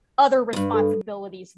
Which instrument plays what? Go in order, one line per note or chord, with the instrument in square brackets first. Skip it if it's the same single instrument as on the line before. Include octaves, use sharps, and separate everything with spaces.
[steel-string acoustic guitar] E2 G2
[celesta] A4